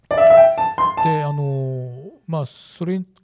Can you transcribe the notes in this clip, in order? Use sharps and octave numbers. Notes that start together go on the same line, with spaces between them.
D5
E5
E5
G5
A5
C6
A5